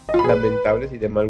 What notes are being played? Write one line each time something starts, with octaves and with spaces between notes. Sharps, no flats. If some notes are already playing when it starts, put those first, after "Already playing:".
D#5
F4
B5
G#4
B4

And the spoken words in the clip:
lamentables y de mal